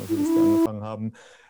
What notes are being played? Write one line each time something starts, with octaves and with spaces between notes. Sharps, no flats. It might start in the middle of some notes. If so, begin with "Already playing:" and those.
E4
D4
E4